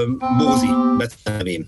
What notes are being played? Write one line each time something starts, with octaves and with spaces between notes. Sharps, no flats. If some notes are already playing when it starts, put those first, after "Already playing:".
B3 C4
A#3
B3
C4
G4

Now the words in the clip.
Bózi betenevén.